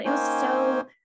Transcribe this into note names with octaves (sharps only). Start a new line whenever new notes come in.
A#3 C#4 D#4 C5 G5 G#5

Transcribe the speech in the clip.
It was so